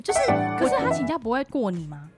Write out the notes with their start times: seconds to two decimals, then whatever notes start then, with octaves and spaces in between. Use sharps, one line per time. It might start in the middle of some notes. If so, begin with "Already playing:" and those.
0.09 F#5
0.15 E5 G5
0.28 A2 E3 G3 D4 D5 F#5
0.77 G1 F#2 E3 F#5
0.91 E5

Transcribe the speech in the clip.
就是，可是他请假不会过你吗？